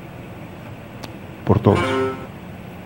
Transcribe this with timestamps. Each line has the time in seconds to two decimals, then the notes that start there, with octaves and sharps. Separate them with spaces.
1.70 A#2
1.75 F3
1.81 C3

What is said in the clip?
Por todos.